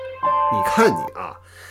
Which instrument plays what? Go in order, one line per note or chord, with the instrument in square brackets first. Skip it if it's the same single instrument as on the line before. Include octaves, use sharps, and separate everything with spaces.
[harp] D5 A5 C6